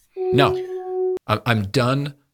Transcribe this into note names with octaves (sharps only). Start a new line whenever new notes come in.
F#4
F#4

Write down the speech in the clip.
No, I'm done